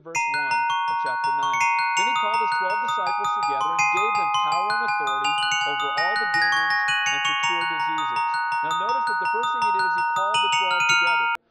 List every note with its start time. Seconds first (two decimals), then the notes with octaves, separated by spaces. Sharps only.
0.15 A#5 C7 D#7
0.34 F#6
0.51 A#5
0.70 C#6
0.88 A#5
1.06 F#6
1.24 A#5
1.43 C#6
1.54 C#7
1.60 A#5 C7 D#7
1.79 F#6
1.97 A#5 C#7 F7
2.16 D#6
2.34 A#5
2.52 F#6
2.70 A#5
2.88 D#6
3.07 G#5
3.25 D#6
3.43 G#5
3.61 C6
3.79 G#5 C7 D#7
3.97 D#6
4.15 G#5
4.34 C6
4.52 G#5
4.70 F#6
4.88 G#5
5.07 D#6
5.25 G#5 F7
5.38 F#6 F#7
5.52 C#7 F7
5.61 G#5
5.80 D#6
5.97 G#5 A#6
6.16 F#6
6.34 G#5 A#6
6.42 G#6
6.52 C#6 G#6
6.70 G#5 A#6
6.88 F#6 D#7 F#7
7.06 G#5 C#7 F7
7.25 C#6 C#7 F7
7.43 A#5 C#7 F7
7.61 F#6
7.80 A#5
7.98 D#6
8.16 A#5
8.34 F#6
8.52 A#5
8.71 D#6
8.89 A#5
9.07 F#6
9.25 A#5
9.43 D#6
9.62 A#5
9.79 F#6
9.98 A#5
10.16 D#6
10.34 A#5 D#7 F#7
10.52 A#5 C#7 F7
10.71 F6
10.80 D#7
10.89 F6 C#7 F7
11.07 A#5